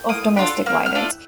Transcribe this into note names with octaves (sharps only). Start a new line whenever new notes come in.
A#3 D#6
D4 F4 A4
A#3 F6
F6
D4 F4 A4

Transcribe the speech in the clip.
of domestic violence,